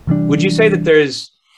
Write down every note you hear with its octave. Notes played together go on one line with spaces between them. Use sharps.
C3 E3 G3 D4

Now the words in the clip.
Would you say that there's